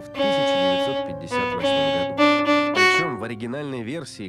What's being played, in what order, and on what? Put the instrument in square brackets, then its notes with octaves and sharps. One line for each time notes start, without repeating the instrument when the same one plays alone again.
[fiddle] C#4
B3
C#4
D4
D4
F#4